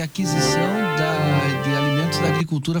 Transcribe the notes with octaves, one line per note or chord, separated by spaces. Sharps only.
D2 C3 F3 D4 G4
F4 A4
G2 D3 F3 G4 C5
A4 D5
G2 D3 F3 G4 C5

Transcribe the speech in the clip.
aquisição da, de alimentos da agricultura